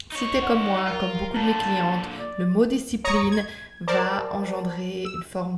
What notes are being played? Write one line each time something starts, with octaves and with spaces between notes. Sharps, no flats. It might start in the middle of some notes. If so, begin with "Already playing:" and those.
D#4 C#5
F#5
F4 A#4
A#2 D3 A5
D5
C#5 A#5 C#6 D#6 A#6 C#7
G#6
A#4 C5 D5 A5
E6